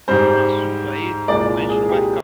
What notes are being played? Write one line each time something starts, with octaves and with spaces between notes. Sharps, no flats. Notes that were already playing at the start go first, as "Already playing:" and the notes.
G#2 G3 C5
C2 A#2 G#3 D5
G#4
G4